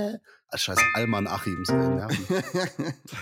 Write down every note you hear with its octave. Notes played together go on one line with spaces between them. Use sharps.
D#6 A6 C7 D7 D#7
C3 A#4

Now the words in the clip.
Scheiß Alman Achims, äh, nerven.